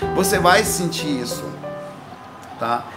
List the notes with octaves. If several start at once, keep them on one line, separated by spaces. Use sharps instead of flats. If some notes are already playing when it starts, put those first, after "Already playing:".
E2 G4
G4
E2
G4
E2 G4
F#3 B4
D3 C5
F#3 D5